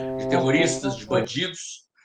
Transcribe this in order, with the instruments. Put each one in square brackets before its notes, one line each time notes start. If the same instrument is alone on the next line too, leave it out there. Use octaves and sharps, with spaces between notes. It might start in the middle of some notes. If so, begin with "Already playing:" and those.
Already playing: [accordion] C3
F3
E3
G3
A2 F#3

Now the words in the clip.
de terroristas, de bandidos.